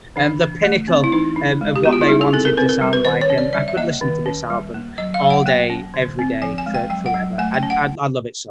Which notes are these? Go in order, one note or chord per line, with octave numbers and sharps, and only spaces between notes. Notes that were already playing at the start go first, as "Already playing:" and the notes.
E3 D4
E3
A3
C4
E4
E3 D#4
D4
G#3
G4
B3 F#4
F4
E4
G3 D#4
G#4
C4 A4
A#4
C4 B4
A#4
G3
B4
D#3 C5
C#5
C#4
D5
G3 D5
E5
A#3 D#5
D#3
C#4
G3
A#3
F#3 D#5
F5
F#3
F#5
A#3 G5
C#4
D3
C4
F3 G#5
G#5
G#3
G5
F#3 G5
F#5
F#3
A3 G#5
G5
C#4
F#5